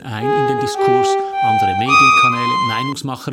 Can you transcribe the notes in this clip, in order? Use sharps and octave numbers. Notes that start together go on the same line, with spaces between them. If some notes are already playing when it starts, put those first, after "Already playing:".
G#4
G4
G5
D6 D#6
C6